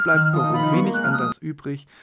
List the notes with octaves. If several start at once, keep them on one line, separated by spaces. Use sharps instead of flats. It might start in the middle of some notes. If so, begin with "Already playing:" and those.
Already playing: F6
D#3
F3 D#6
D#4
F4 B5
D#4
B3 C#6
A#3
G#3 F#6
F3 F6
D#6